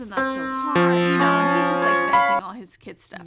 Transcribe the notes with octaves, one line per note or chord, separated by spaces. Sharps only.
C4
F3
C#4
C#5
F5 B5